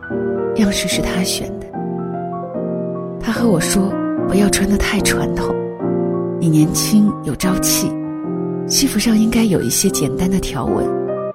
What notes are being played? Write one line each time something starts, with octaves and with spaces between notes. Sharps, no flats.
A#2 G3 A#3 G4
A#4
D#5
A#2 G3 A#3
C3 F3 A#3 G5
F5
C5
C3 F3 A#3 D#5
A#2 F3 C4 C5
F4
D#4
A#2 F3 C4 F4
G4
A#2 F3 C4 A#4
A#4
A#2 F3 C4 G4
D#3 C4
D#3 C4 D#4
C3 F3 C4
C3 F3 C4
C3 G3 C4
C3 G3 C4 F4
D#5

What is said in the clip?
样式是她选的。她和我说不要穿的太传统，你年轻有朝气，西服上应该有一些简单的条纹，